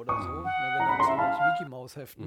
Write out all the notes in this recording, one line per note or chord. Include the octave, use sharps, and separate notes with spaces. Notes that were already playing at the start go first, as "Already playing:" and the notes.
C#6 D#6
F#5
A#5
B5
A#5 C6
E5
F5 A5 B5
F5